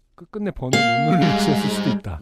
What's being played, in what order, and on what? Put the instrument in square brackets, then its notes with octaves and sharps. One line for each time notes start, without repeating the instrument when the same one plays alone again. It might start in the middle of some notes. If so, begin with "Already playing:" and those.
[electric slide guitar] A#3 [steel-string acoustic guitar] F5
[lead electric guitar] G#2 [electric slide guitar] G3 G#3